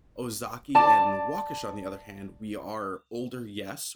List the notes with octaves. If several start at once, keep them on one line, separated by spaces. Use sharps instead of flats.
D5 A5